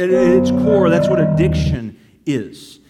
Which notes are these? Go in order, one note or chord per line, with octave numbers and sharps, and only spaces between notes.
D3 F#3 B3 C5
F#2
D3 F#3 B3
C#5
C3 D5
D#3 G3
D5
C3 D#5
D#3 G3
D#2
C#3 F#3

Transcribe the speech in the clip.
At its core, that's what addiction is.